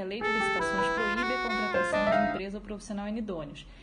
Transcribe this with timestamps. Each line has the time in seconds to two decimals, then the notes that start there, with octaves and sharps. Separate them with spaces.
0.21 G#4 A4
0.40 G4
0.59 E4 B4
0.78 B4
0.98 F4
1.16 F4
1.23 F#4
1.49 F#4
1.74 F4 C5
1.92 D4 D#5
2.07 E5
2.12 D#4 F5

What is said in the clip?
a lei de licitações proíbe a contratação de empresa ou profissional inidôneos.